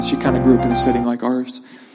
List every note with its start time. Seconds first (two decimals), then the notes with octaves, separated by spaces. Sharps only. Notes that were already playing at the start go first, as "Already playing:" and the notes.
Already playing: A#1 A#2 F3 G5
0.24 C2 C3 F3
0.59 F5
0.71 G5
0.83 G5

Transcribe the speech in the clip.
She kind of grew up in a setting like ours.